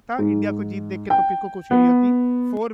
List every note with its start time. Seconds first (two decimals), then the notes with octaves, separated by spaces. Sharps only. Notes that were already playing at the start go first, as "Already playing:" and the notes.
0.19 G#2
1.10 G5
1.71 B3